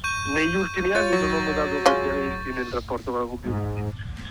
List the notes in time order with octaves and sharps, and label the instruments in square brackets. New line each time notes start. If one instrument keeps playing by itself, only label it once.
[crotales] C#6 G6 D#7
[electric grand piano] F4 C#5 [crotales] A6
[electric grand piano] F#3 [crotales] C#6
[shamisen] G#3 C#4 F4
[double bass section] G#2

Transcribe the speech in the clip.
negli ultimi anni non ho notato cambiamenti nel rapporto con la community